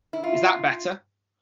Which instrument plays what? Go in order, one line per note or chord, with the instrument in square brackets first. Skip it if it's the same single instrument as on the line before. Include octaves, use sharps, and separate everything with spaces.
[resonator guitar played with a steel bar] E4
F4